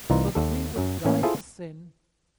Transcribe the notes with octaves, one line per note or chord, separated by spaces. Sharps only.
C2 E3 D#4 F4 A#5
D#2 A4
F#2 F#3
A2 E3 A#3 C#4
E4 F4 G#4 A4 C5